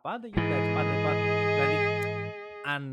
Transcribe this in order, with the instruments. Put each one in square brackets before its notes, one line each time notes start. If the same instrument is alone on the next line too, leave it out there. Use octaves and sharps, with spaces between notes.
[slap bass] G#2 E3 [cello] G#4 D#5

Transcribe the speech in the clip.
πάντα. Γιατί εντάξει πάντα Ναι. υπάρχουν. Δηλαδή αν